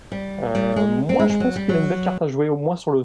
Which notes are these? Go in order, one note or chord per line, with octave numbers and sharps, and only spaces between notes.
G3
G3
G#3
C4
G#3
G#3
F#3
G3
F#3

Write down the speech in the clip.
Euh, moi, je pense qu'il a une belle carte à jouer, au moins sur le,